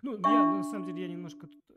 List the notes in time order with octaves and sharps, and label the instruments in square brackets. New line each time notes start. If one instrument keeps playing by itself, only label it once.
[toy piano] D4 E5 C#6